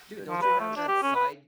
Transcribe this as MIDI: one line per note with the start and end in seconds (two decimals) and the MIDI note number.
0.29 0.41 53
0.42 0.59 71
0.60 0.75 57
0.76 0.85 62
0.88 1.02 67
1.03 1.12 61
1.15 1.26 71